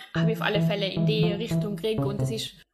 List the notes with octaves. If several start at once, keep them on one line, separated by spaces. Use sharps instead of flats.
E3
E3
E3
D#3
E3
F3
E3
C#3
C3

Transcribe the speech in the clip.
habe ich auf alle Fälle in die Richtung gekriegt und das ist